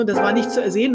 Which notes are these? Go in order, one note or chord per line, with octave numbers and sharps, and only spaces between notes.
C4 G#4 A4 B4 F5 G5